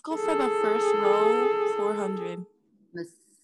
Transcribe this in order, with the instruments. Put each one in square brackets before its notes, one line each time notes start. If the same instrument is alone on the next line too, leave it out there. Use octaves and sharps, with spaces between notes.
[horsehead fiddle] G#4 A4